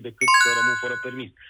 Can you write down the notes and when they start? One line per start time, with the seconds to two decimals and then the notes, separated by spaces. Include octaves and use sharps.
0.21 C#7
0.28 C6
0.34 G#6
0.41 F#6